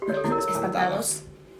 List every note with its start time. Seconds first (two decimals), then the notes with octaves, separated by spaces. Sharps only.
0.02 G4
0.10 C#5
0.17 A4
0.24 E4
0.32 A#4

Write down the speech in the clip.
chiquitos, espantados,